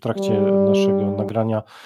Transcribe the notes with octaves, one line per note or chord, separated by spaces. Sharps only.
G3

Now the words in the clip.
trakcie naszego nagrania